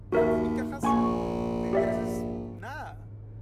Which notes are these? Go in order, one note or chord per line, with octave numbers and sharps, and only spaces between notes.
D#2 F#4 A#4 E5
A#1 A#3 G#5 C#6
G4 D5 E5